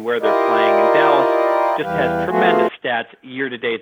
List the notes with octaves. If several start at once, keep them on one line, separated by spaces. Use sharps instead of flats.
E4 F4 G4 A#4 D5 D#5
E2 E3 G3 G4 B4 F5
F3 A3 B3 F4 F#4 G#4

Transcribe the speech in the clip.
where they're playing. And Dallas just has tremendous stats year to date.